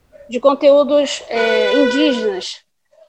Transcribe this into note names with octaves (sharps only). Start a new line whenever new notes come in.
B4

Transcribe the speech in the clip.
de conteúdos é, indígenas.